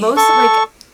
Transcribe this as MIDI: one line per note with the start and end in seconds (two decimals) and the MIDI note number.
0.17 0.63 69
0.17 0.63 85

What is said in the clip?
most like